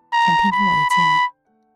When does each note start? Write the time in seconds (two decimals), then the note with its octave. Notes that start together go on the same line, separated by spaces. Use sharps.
0.12 A#5
0.52 B5
0.90 B5